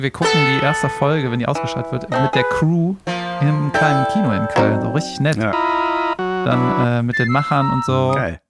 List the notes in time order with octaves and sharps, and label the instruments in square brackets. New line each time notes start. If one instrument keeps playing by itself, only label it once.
[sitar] B3 A4
[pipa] E3
A3 C4 D#5
[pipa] G#4 [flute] B4
[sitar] F3 A#3 [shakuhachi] F5
[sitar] E4 A4 E5 [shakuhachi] D5 [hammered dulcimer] G5
[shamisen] F#3 C4 D#4
[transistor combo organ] E4 F4 D#5 A#5 B5
F#3 F#4
F#3 D4 E4 B4
[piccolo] A6 [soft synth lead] C7
[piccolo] E6
[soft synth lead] A#5
G2
[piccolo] D#6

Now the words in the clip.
Wir gucken die erste Folge, wenn die ausgestrahlt wird, mit der Crew im kleinen Kino in Köln. So richtig nett. Ja, Dann äh, mit den Machern und so. Geil.